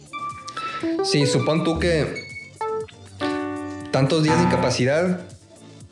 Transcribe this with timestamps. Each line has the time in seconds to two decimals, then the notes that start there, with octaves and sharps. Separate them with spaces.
0.13 D6
0.57 E6
0.83 E4
0.99 G4
1.21 B4
1.39 D6
1.75 D#2
1.88 D#2
2.16 C#7
2.61 A4
3.21 D4 F#4
4.28 F2 B2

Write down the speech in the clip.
sí, supón tú que tantos días de incapacidad,